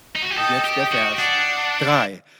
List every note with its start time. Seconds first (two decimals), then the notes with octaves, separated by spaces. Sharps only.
0.16 D#4
0.23 F#4
0.31 G4
0.38 A4 D#5 G5
0.65 G4
0.78 D#5 G5
0.92 F#4
1.19 D4 D5 F#5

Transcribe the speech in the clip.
Und jetzt der Vers 3.